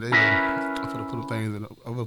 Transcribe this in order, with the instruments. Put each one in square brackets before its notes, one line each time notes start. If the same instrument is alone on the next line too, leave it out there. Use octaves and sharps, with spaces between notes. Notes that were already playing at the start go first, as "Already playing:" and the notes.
[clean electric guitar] C#4 E4 A#4 B4 E5